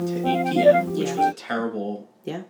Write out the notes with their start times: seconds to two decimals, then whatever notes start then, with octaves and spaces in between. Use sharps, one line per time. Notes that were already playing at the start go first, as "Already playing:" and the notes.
Already playing: F3
0.24 C4 G5
0.35 F5
0.44 G5
0.55 F3 F5
0.64 D5
0.73 F5
0.87 G4
1.18 D4 G5